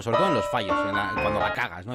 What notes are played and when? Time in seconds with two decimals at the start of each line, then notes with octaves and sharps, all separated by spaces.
0.13 D5 D#5 B5 D#6 E6
0.69 D4 C#6 F6
0.93 C6 F#6
1.16 D2 C5 D#7
1.40 D#5 G#5 F6